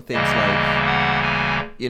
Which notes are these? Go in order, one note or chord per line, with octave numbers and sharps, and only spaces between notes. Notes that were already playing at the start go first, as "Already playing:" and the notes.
D2 C#3 E3 G3 A#3 D#5
F#5
G#5